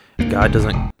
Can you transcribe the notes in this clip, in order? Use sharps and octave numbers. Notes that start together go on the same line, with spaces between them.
D2 A#3
D#1 B1 G#2 D3
D1 D#2
E1